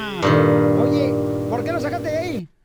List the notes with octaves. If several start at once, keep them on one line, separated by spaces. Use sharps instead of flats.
G2 A#2 D#3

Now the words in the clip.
Sí. Oye, ¿por qué lo sacaste de ahí?